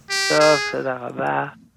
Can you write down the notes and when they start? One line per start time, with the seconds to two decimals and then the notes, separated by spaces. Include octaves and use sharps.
0.10 G4
0.40 G#4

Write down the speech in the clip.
טוב, תודה רבה.